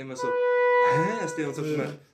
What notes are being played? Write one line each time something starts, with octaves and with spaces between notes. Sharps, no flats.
B4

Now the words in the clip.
immer so, hä? Und sagt mal,